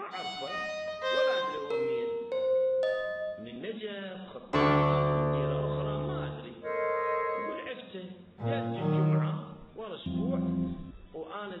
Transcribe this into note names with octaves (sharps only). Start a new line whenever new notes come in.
F#5
D#5
C5
A#4
C5
D#5
D2 D4 A4 C#6 D6
A4 A#4 C5 C#5 D#5
A#2
D#3 F#3
F2 E3 F3 G3 C4